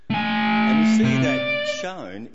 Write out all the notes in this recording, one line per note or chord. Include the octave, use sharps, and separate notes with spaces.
A3 G#5
C3 C4
D5